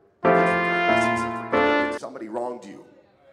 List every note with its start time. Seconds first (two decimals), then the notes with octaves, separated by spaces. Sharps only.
0.24 F3 A3 C4 E4 F4 G4
0.88 A#2 A3 E4 A4
1.53 A3 C4 D4 F4 A4